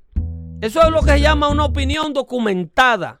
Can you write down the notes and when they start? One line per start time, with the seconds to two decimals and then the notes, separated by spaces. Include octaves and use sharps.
0.16 E2
0.83 F#2 D#4
1.01 C#2
1.49 D#2 G#2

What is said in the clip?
Eso es lo que se llama una opinión documentada.